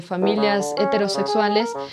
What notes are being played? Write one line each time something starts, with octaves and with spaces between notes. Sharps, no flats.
E2
C#3
D3
C#4
G3
C#3
G#4
G#4
A#4
C#3